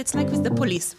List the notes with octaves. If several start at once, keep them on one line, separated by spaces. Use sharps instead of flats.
G2 D3 G3 C4
G2
A#2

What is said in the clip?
it's like with the police,